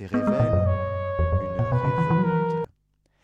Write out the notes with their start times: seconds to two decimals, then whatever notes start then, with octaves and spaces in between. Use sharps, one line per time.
0.14 B3 D#5
0.27 G#3
0.40 A#2
0.53 F#2
0.66 C#5
1.19 E2
1.32 F#2
1.59 A#2
1.72 B2 B4
1.84 C#3
1.98 E3
2.11 E3
2.18 F#3
2.24 E3 A#4